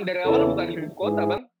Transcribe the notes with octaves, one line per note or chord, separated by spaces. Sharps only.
E2 C#3 E3 A4
G#2 E3 G#4